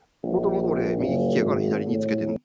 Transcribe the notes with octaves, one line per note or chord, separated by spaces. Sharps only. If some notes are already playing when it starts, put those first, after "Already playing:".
A#1
F#1
G#1
A2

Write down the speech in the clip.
もともと俺、右利きやから左につけて